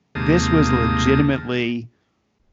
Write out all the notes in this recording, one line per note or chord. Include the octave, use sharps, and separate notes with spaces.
D#2 C3 G#3 A#3 A5 D#6